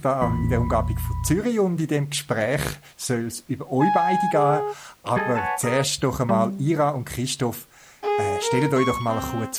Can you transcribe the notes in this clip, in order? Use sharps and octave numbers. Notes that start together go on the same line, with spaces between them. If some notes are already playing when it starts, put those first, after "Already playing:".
A1 E2 A#2 B5
G#5
G#4
G3 G#4 A4 D#5
B4 C#5 F#5 G#5 A5
G#4 A#4
G3
G#4
A#4
C#6
C4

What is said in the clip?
da in der Umgebung von Zürich und in dem Gespräch soll es über euch beide gehen. Aber zuerst doch einmal Ira und Christoph. Äh, stellt euch doch mal kurz